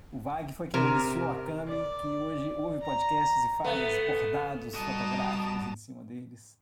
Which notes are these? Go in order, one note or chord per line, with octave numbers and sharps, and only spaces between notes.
C3 A#4
D5
A#5
A3 B3
G3 F#4 D#5 A5 A#5 D#6